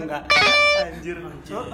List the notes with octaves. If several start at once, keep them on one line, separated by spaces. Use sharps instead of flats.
D5
F#5
G#4
D5